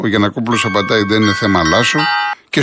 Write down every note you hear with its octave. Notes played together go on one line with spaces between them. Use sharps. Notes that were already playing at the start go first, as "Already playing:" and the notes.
C#6 D6 G6 C#7
C#6 F#6 G6 B6
E6 G6 A#6 B6 G7
G#5 A#5 D#6 F6 G6 F#7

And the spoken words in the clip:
Ο Γιανακόπουλος απαντάει δεν είναι θέμα Λάσο. Και